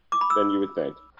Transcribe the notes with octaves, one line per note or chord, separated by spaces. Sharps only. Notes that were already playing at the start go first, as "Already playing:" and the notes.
D6
B5
E6